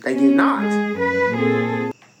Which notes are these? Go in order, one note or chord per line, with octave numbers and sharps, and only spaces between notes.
C#4
G#3 G#4
F#2 B4
A#2 C4 G#4 A4